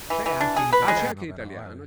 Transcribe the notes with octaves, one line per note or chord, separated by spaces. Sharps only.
E3
E3
D4
G#4
B4
G#3